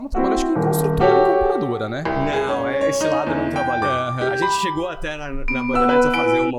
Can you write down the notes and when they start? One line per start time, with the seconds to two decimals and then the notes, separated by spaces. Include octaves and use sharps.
0.15 C4 E4 F#4
0.55 D#1
1.00 F#4 G4 A4 C#5
2.05 C2
2.33 G#4
2.48 C#4
2.81 C#5
3.01 D#4
3.27 E2
3.56 G5
3.82 D6
4.21 G4
4.42 B5
5.48 B3
5.73 B4 F#5 E6
5.89 B4
6.14 E4 B4 G#5 D7